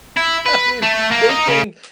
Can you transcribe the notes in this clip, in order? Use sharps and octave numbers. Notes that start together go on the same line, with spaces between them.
E4
B4
A3
A#3
D#4
C#3